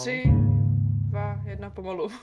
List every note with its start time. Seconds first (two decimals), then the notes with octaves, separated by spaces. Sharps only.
0.25 D#2 G#2 C#3